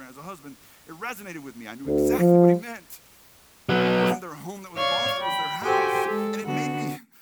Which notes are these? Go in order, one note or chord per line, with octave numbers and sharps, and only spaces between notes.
D2
F3
F#3 B3
C#5 D5 F5 C#6 F6 G#6
G5 B5
F#4 G4 A4 C5 G5 G#5
G#3 A4
D3 B3 F#4